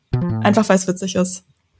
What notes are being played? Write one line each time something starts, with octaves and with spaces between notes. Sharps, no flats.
B2
F3
A2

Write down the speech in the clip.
Einfach weil es witzig ist.